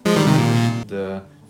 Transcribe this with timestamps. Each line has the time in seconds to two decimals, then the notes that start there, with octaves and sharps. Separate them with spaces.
0.05 F3 G#3
0.16 D#3 G3
0.27 C3 D#3
0.38 A#2